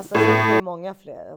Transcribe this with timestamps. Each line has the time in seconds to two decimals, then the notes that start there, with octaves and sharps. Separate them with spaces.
0.15 A2